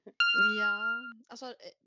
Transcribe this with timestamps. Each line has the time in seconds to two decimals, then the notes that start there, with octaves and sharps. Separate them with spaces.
0.20 F6